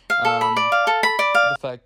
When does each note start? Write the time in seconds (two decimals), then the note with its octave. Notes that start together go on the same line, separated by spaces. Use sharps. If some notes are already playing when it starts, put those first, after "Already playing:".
0.10 F5
0.25 A4
0.41 B5
0.56 D5
0.72 F5
0.87 A4
1.03 B5
1.19 D5
1.34 F5